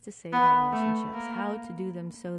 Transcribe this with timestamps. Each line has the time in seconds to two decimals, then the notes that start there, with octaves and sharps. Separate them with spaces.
0.33 B3
0.72 A3
1.13 A#3